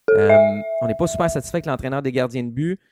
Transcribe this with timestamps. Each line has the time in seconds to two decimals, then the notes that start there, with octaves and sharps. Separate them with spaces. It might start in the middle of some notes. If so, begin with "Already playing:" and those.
0.08 A4
0.30 E5